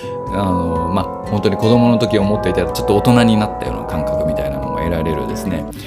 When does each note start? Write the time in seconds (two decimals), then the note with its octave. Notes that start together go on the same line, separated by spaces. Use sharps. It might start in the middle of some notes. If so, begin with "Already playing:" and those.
Already playing: E3
0.14 A2 B4
0.33 B4
0.42 F#3 A3 C4
0.51 B4
0.69 A2 C5
0.87 A#4
0.96 F#3 A3 C4
1.06 A4
1.24 G#2 G#4
1.52 F3 G#3
1.79 G#2
2.06 F3 G#3
2.34 B2 G4
2.52 G#4
2.61 F#3 B3
2.71 A4
2.89 B2 A4
3.08 G#4
3.16 F#3 B3
3.26 A4
3.45 F#2 A#4
3.71 D#3 G#3
3.98 F#2
4.26 D#3 G#3
4.54 A2 B4
4.81 F#3 A3
5.09 A2
5.36 F#3 A3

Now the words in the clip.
あのまあ本当に子供の時思っていたらちょっと大人になったような感覚みたいなのが得られるですね、